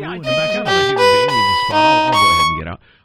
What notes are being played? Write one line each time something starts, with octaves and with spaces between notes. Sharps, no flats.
D#5
G4
B4
B5
D#4
C#6